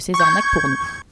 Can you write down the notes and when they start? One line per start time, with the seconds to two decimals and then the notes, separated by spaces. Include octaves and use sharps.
0.14 C#6
0.20 G6
0.25 G#6